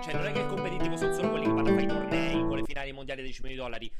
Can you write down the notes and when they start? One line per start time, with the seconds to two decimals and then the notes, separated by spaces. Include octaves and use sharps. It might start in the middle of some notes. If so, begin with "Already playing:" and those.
Already playing: B3
0.14 D3
0.35 B3
0.57 B3
0.80 E3
1.01 G4
1.23 A3
1.45 A2
1.67 G3
1.89 D4
2.11 E3
2.33 A2